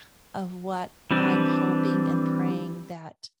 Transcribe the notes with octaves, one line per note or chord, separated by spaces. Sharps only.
E3 G3 C4 D4